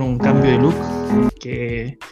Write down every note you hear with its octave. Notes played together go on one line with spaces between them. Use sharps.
E2 B2 G#3
B2 G#3